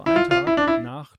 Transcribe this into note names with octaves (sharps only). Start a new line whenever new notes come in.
E4
F4
F4
E4
D4
E4